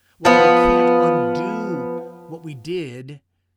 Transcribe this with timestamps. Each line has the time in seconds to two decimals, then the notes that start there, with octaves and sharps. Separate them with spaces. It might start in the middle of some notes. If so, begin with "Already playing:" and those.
0.25 F3 B3